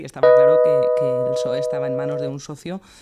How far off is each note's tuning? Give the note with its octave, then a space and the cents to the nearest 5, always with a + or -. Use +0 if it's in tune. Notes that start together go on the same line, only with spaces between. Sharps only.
B4 +0 D#5 +0